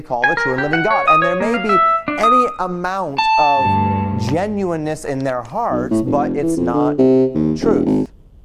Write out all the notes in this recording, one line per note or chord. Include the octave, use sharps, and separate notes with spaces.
G#5
A#4
G4
F#5
C#5
D#6
C#5
A#3
F5
E5
D4
D#6
A5
D2 G2
B1
A2
F1
E3
F2
D3
C3
D#2
E1
G#1